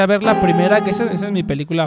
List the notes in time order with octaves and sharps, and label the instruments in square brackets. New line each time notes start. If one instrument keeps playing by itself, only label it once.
[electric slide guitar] F3 G#3 [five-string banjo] C4 G4 G5 [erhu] G#4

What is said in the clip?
a ver la primera, que esa, esa es mi película